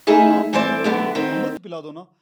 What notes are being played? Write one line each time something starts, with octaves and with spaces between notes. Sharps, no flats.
A3 C#4 D#4 E4 G#4 E5
G2 E3 A3 C4 C5 D5
D2 B2 D3 F#3 B3 G4
D#3 C4